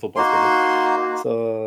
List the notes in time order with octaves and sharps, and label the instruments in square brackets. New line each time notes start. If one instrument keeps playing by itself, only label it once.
[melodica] A#3 D#4 F#4 C6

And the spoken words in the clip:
fotballspiller. Så